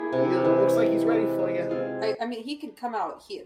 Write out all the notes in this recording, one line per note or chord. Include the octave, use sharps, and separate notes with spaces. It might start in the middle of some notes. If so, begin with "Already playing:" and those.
Already playing: A#3 E4 G#4
C3
E3 G#3
C3
E3 G#3
G#3
C4 F4 G#4